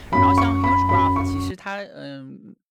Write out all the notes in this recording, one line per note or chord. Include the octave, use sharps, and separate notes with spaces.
F#2 F#3 B5
C#6
B5
F#2 F#3 B5
C#6